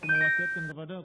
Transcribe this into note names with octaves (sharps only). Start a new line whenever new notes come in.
D#7
G6
D7
A#6